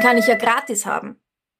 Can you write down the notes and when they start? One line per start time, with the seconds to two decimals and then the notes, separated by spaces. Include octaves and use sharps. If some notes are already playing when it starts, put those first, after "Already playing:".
Already playing: E5